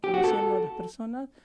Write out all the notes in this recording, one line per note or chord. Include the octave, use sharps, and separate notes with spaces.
G4
F#4
A4